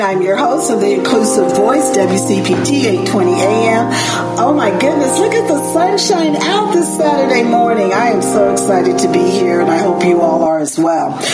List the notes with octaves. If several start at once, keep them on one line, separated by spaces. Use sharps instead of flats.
D#3 G4
D#3 F4
G4
D#3 A#3 A#4
C4
A#4
D#3 C4 C5
G4
C4 G4
G4
F4
C4 G4
D#3 G4
A#2 F4
D#4
A#2 G4
G3
A#2 G4
G4
D#4 F4
G4
D#4 F4
A#2
D#4
F3
F3
D#4
A#4
F3 G4
D#4 G4 G5
F3
D#4
A#3 A#4 A#5
G3
D#3 G4 G5
G3
A#3 D#4 D#5
D#3 A#3 A#4
G3 G4
D#3 F4
A#3 A#4
D#4 D#5
C3
G4 G5
C3 G5
F5
G4 G5
A#3
C3
A#3
G3 A#4 A#5
A#3
D#4 G4 G5
F3 F4 F5
F3 G4
C4 C5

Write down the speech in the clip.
I'm your host of the Inclusive Voice, WCPT 820 AM. Oh my goodness, look at the sunshine out this Saturday morning. I am so excited to be here, and I hope you all are as well.